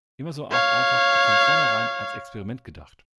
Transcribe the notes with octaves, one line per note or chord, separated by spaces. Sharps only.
C#5 F5